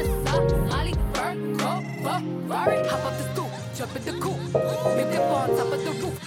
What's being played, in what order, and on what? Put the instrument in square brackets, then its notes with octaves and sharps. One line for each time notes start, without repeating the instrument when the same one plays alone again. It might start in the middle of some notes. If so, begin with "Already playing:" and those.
Already playing: [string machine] F2 C3 D#3 G3 C4 [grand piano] G4 A#4
[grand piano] A#4 C#5
[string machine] C#3 G#3 D#4 G#4
C3 F3 C4 D#4
[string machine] C3 G3 C4 [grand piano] C5 D#5
[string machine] F2 C#3 F3
[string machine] C3 G3 A#3 D#4 A#4 [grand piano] C5 D#5
[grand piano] C5 D#5
C#5 F5
[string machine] C3 D#3 G3 [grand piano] G4 A#4